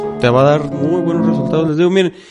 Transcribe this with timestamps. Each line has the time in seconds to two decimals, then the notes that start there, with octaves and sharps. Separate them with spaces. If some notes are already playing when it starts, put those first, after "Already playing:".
Already playing: D2 G#4
0.31 C#3
0.71 F3
1.14 D2